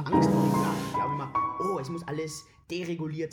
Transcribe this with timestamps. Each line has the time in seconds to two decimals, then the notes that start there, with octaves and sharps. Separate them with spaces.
0.12 D#2 C#3 E3 G3 A#5
0.54 C6
0.94 B5
1.35 C#6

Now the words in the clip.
Angst vor Regularien. Ich glaube immer, oh, es muss alles dereguliert